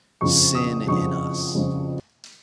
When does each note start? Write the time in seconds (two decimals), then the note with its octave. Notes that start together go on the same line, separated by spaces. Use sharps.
0.21 F2 C#3 F3 C#6
0.55 D#6
0.87 F2 C#3 F3 C#6
1.55 F2 C#3 F3